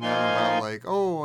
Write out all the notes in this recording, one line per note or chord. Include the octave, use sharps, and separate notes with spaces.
F3 A#3 D#4 F4 G#5 C6